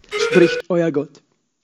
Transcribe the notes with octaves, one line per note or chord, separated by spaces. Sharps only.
G#4
A#4
B4
B4